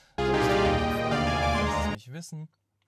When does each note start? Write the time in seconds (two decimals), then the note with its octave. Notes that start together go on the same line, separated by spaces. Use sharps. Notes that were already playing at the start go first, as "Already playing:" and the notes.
0.18 C2 F4 G#4
0.34 D#4 G4
0.41 A#2
0.49 D5 F5
0.65 D#2 D#5 G5
0.88 D#2
1.11 D2 D5 F5
1.27 F5 G#5
1.34 D2
1.42 D6
1.55 G#3 C6
1.67 A#5